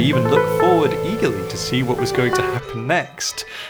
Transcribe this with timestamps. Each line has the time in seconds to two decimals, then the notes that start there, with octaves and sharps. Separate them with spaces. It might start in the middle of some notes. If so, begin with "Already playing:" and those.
Already playing: A2 E3
0.13 C5
0.25 A4
0.37 B4
0.60 A4
1.99 G4
2.15 F#4
2.33 F#4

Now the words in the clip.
even looked forward eagerly to see what was going to happen next,